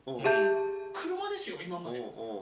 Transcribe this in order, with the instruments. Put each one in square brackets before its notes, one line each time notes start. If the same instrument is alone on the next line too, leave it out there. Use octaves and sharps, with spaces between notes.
[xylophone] G4 G#4 E5 A5 G6